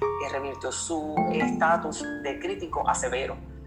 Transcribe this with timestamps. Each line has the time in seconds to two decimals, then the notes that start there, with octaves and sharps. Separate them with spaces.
0.02 G#4 A#5 C#6 D6
1.17 F3 G#3 A3 G5
1.40 B3 G#5 B6
2.00 D4 G#6